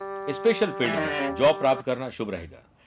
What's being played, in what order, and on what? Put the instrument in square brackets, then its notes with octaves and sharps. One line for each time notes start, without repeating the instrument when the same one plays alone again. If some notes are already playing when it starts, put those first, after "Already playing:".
Already playing: [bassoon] G3
[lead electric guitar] E3
D#3
D3
C#3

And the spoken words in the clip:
स्पेशल फ़ील्ड में जॉब प्राप्त करना शुभ रहेगा।